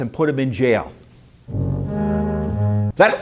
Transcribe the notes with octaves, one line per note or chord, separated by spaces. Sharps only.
F#1 C2
D#2 G#3
G#2 G#3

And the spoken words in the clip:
and put him in jail. That's